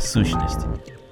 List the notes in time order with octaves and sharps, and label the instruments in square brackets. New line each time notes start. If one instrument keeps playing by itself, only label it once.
[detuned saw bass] A1 [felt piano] E2 [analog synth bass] D3
[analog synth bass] D#2 [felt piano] G5 A5 D#6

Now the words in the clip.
сущность.